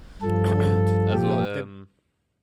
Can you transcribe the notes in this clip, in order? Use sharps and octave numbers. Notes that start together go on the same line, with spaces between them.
G2 F3 A4
A#2 F3 G4